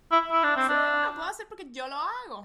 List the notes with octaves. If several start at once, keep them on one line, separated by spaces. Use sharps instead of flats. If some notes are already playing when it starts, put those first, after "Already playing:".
E4
E4
D4
C4
D4